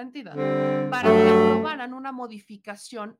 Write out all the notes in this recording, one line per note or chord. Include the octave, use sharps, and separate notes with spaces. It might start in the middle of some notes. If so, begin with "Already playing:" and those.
D3 G3 C4
G2 F#3 A3